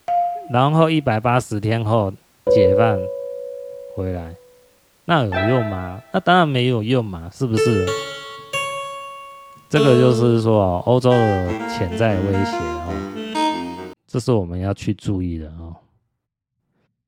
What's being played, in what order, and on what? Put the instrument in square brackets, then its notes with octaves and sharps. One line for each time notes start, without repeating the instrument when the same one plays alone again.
[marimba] F5
[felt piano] B4 [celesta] C#5
[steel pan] E5 G5 A5
[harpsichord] A4
C#4
C#5
A3
[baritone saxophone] G4
A2
A#3
A3
G#2
A#3
F4
G2
A3
D#4
F2
F#2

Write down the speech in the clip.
然后一百八十天后解放回来，那有用吗？那当然没有用嘛，是不是？这个就是说，欧洲的潜在威胁哦，这是我们要去注意的哦。